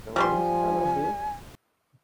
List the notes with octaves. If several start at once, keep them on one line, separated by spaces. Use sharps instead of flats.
F3 G3 B4 G#5 C6